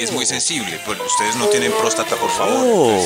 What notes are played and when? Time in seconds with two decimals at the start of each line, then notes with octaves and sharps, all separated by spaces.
0.99 B5
1.18 A#5
1.41 G#3
1.57 E2
1.71 A3
1.88 E4
2.09 A#2
2.21 A#5
2.38 D#6
2.54 C5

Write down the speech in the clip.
es muy sensible. Pues ustedes no tienen próstata, por favor.